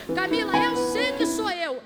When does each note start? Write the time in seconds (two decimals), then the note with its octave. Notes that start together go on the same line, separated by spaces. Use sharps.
0.09 E3
0.31 E4
0.53 E3 G#5 B5
0.75 B3
0.97 C#4
1.20 E4